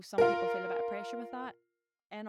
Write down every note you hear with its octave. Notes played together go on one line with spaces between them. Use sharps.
F4 A#4